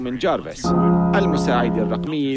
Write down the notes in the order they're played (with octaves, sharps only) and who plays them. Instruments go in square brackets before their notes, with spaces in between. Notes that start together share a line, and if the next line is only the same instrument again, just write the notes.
[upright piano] C#2 D#6 [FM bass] F3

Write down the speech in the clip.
من جارفيس المساعد الرقمي